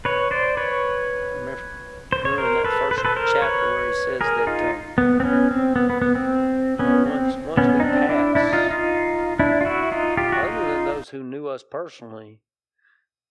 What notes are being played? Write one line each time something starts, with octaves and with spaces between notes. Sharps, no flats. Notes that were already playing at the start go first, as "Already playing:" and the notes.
B4 C#5
C5 D5
B4 C#5
C5
C#5
A#4 C5
A4 B4
B4
C5
A4 B4
A#4 C5
B4 C#5
G#4 A#4
D#4 F4
B3
C4
B3 C#4
C4
B3
B3
B3
C4
B3 C#4
C4
B3 C#4
D#4
C4 D4
D4 E4
D4 E4
D#4 F4
D#4 F4
D4 E4
F4
E4 F#4
D#4 F4
F4 G4
F#4
D#4 F4